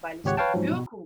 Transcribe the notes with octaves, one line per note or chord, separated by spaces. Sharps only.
G#1 C#2 G4 C#5 F#5
B4 C#5 F5 G5 A5
G#2 F3 F#3
B2